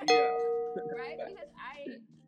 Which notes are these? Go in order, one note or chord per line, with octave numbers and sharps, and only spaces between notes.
A#4 F#5